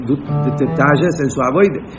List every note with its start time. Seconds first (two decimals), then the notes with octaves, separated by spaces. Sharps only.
0.23 D3
0.64 E3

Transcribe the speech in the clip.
detalles en su avoide.